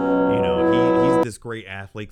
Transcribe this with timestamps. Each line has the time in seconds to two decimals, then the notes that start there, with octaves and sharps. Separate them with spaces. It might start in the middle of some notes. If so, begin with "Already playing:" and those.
Already playing: C#2 B2 F#3 C#4
0.55 E4